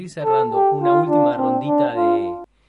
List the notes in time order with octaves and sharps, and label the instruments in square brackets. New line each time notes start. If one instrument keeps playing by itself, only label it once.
[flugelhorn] A4
G4
F4
D4
C4
D4
F4